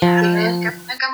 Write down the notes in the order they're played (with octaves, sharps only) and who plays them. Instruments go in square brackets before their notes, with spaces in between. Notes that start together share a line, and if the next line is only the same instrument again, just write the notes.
[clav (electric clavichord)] F3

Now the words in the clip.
dạ, mình em cảm, cảm